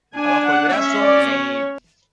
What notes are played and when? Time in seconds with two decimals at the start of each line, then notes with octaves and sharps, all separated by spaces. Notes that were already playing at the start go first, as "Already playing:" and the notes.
0.17 D4 G#5
0.46 F#5
0.74 C#4 E5
1.03 D5
1.32 C#5